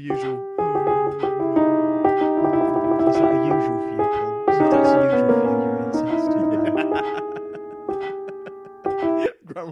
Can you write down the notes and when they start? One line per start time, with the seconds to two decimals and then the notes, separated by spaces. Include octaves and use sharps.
0.10 G4
0.58 G#4
0.75 G4
0.87 G#4
0.91 G4
1.07 G#4
1.23 G4
1.40 E4
1.56 D#4
2.04 G4
2.21 D#4
2.37 E4
2.44 G4
2.53 E4
2.61 G4
2.68 E4
2.76 G4
2.84 E4
2.91 G4
2.99 E4
3.07 G4
3.15 E4
3.23 G4
3.31 E4
3.51 G4
3.99 G#4
4.48 G4
4.60 D#4
4.72 C#4
4.84 C#4
4.96 C#4
5.13 B3
5.29 A#3
5.45 C#4
5.94 D#4
6.10 E4
6.27 D#4
6.43 D#4
6.59 E4
6.75 G4
6.91 G#4
7.89 G4
8.86 G4
9.02 E4